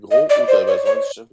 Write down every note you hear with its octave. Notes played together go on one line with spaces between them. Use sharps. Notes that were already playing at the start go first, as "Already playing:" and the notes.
D#5
D5
C5
C#5
C#5